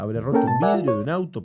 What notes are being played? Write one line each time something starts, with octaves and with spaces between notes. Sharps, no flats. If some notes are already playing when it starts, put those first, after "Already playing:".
D#2
A#3 C#4 A4 A#4 G5
B2 A5
A#4 D5 E5 F#5 G#5
F4
C#5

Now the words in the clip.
¿Habré roto un vidrio de un auto?